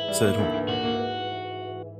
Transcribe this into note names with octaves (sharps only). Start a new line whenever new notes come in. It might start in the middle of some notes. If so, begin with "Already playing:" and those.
Already playing: E4
G3
A#3
D2
D2
A#2 F#4
A#3